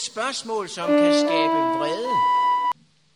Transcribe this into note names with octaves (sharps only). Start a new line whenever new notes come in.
D4 D5
E4
B5